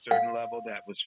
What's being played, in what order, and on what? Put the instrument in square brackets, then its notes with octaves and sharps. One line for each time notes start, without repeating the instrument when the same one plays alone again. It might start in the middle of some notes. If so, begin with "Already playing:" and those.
[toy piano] F5